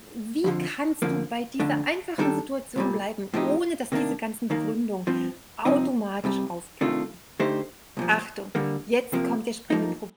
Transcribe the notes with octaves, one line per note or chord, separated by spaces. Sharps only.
F2 D3 F3
F2 D3 F3 A#3
F2 D3 A3 D4
G2 D#3 G3 D4 A4
C2 A#2 G3
A2 F3 C4 D#4 G4
C3 D#3 A#3 D4
D#2 D#3 A#3
G2 F3 C4
C2 C3 F3 C4 D#4
C2 C3 G3
C3 D#3 A3 D4 F4
D3 A3 D#4 G4 C5
C2 A#2 F3
D3 G3 A#3
C3 F3 A#3
G2 F3 A#3 D#4